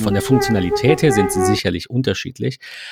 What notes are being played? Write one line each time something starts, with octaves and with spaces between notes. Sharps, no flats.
G4
G#4
G4
G#4
F#4
G4
G#4
F#4